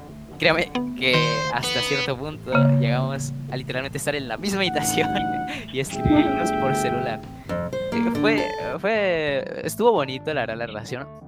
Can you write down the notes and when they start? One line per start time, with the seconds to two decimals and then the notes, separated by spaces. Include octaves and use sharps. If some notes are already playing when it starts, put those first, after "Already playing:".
0.75 B3
1.14 D#3 C5
1.64 B3
2.53 C#3 A#3
4.68 A1 D2 D#4 F#5
5.91 G1 D2 G#4 E5 G5
7.49 F2
7.73 C5
7.92 A#3
8.15 D3
8.38 A4